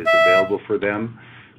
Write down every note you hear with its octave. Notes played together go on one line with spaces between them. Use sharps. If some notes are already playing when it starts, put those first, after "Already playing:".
E5